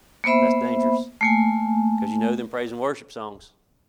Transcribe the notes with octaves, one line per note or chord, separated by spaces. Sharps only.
A#3 B3 C5 E5 B5
A3 A#3 G#5